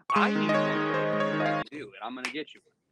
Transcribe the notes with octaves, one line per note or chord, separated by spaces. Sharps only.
C#6
G#3 C6
D#3
D#5
D#3 C#5
D#3
D#3 C5
G#3
C#5
D#3
D#5
F5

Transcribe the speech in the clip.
I need one of those." You're right, you do, and I'm gonna get you one.